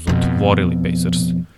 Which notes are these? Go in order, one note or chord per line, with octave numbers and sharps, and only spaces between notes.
F2 B2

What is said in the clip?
zatvorili Pacers.